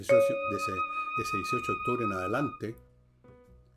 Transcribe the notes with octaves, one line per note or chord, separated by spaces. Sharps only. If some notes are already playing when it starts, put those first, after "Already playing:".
C#5 D#6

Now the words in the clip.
ese, ese 18 de octubre en adelante.